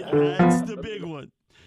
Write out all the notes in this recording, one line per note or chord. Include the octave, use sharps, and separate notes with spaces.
D3
F3 B3